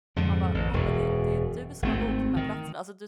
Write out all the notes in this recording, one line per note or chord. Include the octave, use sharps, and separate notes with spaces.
F2 G#2 D3
A1
E1 F#2
G#1 A3 C4
D#3